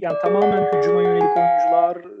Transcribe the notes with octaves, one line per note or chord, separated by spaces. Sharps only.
D5
G#4
F#5
D5
G#4
G#4
F#5
G#5
F5
G#5
F5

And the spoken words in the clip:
Yani tamamen hücuma yönelik oyuncular,